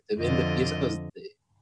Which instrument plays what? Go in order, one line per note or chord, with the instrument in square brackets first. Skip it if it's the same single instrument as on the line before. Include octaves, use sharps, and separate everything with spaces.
[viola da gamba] F2 D3 D#5